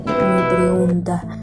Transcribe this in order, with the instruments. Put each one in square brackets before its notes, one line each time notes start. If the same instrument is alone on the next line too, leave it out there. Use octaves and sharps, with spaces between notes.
[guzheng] G2 C3 C4 [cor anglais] E4 [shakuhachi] B4
[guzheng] B2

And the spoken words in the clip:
mi pregunta,